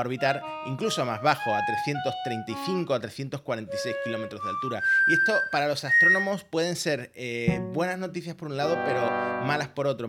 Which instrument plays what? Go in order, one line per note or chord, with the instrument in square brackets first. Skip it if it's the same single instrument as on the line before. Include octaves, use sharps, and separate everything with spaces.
[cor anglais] F5
D#4
D#5
G#5
F#5
C#4
[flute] C#5
D6
G6
A#6
[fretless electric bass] F#3
[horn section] G2 B2 G4